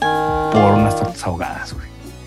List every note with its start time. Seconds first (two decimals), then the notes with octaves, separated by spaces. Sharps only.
0.02 D#3 G#5
0.55 F4 D5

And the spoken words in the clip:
por unas tortas ahogadas, güey.